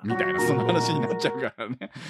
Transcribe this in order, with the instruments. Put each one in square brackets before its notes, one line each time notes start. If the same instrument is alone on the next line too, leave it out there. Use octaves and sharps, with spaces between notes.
[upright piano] F#3 [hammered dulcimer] F#4
[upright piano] A#2 [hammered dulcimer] A#4
[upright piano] G#3